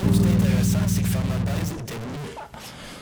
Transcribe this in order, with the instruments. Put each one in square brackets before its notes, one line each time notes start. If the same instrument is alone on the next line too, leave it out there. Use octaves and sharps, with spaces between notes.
[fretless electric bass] A#1 G2